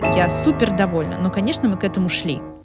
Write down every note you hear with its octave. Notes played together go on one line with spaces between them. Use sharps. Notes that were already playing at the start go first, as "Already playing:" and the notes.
G#1 D#2 G#4 E5 A5 E7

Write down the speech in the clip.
Я супер довольна. Но, конечно, мы к этому шли.